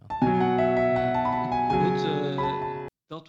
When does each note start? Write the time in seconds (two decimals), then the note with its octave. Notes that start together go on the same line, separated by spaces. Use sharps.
0.10 A5
0.22 B2 F#3 G#5
0.40 F#5
0.58 E5
0.77 E5
0.96 F#5
1.14 A5
1.25 B5
1.32 A5
1.52 G#5
1.70 C#3 F#3 G#5
2.38 B5
2.43 A5
2.62 A5